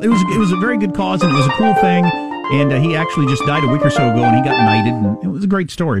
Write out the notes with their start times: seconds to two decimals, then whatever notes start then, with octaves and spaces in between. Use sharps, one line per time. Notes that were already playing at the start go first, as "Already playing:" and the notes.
Already playing: D#4
0.12 D4 C6
0.26 D4 C6
0.40 D#6
0.48 D4
0.53 D6
0.66 D4
0.86 D4
1.03 D4
1.21 C5 D#6
1.31 D#6
1.35 C5 D6
1.49 A#5
1.58 C5 G5
1.76 A4 G5
1.95 C5
2.03 A5
2.13 D4
2.31 F4 A#5
2.44 C6
2.50 A4
2.58 D5
2.68 F4 D#5
2.86 A4 D6
3.00 C5 C6
3.13 D6
3.23 A4 D#6
3.40 D4 D6
3.55 D4 C6
3.68 D#5
3.78 D4 D5
3.96 A#4 F5
4.14 D#4
4.23 G5
4.32 D#4
4.50 G4 A5
4.59 G5
4.67 D#4 A5
4.86 D#4
5.04 C5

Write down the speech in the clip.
It was it was a very good cause, and it was a cool thing. And uh, he actually just died a week or so ago, and he got knighted, and it was a great story.